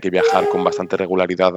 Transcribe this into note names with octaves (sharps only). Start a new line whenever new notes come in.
A#4
G5
G#4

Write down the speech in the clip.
que viajar con bastante regularidad